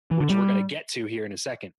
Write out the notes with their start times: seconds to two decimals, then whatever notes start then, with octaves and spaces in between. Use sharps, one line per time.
0.11 E3
0.20 D3
0.30 G3